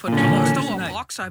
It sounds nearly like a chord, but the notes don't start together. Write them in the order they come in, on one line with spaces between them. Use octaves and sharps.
A#2 D3 C#4